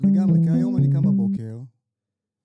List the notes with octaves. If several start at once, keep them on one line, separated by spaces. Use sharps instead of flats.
G3
E3
B3
C#3
G3